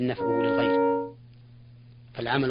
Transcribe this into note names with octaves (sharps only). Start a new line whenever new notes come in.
C#4 A#4